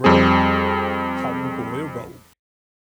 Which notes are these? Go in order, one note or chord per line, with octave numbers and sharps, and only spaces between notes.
F2 G3 C4 G#4